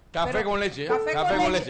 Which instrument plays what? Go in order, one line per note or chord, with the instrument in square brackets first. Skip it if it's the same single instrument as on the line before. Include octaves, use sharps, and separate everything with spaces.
[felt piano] A4
D#4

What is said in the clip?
Café Pero- con leche, ¿eh? Café, Café con, con leche.